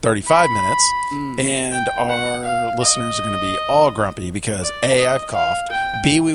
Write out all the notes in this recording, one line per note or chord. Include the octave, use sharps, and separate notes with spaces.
B5
G5
F#5
F5
D#5
D5
D#5
F5
G5